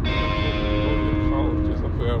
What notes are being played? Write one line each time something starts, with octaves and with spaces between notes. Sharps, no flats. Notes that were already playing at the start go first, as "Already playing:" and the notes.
D#4 C5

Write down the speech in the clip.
gotta go to oh yeah, colleges. I forgot